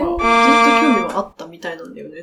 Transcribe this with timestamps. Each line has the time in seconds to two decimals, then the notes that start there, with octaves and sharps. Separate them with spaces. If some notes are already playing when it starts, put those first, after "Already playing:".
0.21 A#3 D6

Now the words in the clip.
なんかずっと興味はあったみたいなんだよね。